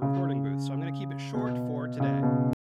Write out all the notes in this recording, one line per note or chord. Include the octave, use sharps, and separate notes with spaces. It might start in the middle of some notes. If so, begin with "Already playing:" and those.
C#3
B2
C#3
B2